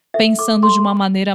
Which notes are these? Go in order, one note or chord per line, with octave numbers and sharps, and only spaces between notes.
A4 E5
A4 D6
A4 C6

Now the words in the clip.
pensando de uma maneira